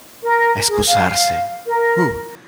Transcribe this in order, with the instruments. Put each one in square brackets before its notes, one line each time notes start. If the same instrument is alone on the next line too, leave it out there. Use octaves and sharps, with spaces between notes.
[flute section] A#4
G#4
F5
A#4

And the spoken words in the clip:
a excusarse. Uh,